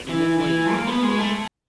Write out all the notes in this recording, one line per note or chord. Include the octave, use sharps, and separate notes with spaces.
E3
E3
A#3
B3
G#3
A3